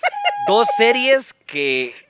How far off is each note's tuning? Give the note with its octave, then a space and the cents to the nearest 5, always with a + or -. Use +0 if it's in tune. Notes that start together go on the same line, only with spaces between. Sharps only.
G#5 -25